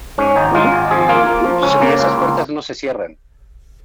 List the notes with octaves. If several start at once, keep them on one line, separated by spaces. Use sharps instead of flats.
G#2 C#4
G#1 D#4
G#3 F4
G#1
F3 G#4
A#3 F4
A#3
F3
C#2 C#4
C#3 A#3
C#2
C#2